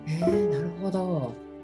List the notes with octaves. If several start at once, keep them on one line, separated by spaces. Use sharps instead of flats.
E5
F4
G#4